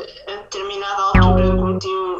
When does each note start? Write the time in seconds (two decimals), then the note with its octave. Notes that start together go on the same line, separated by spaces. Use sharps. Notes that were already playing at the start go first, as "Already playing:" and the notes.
1.15 G1 F#3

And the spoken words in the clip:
a determinada altura cometi